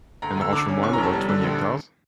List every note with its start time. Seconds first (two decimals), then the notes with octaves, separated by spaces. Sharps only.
0.22 D2 A#5
0.37 D2 E6
0.53 D3 D6
0.68 C#4
0.83 E2 C#6
0.93 A#5
0.98 F1
1.03 A5
1.13 G3
1.29 D3
1.44 A#1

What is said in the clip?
And Roche aux Moines, about 20 hectares.